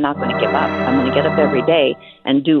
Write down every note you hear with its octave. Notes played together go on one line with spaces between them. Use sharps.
F#2 D#3 G3 E5 B6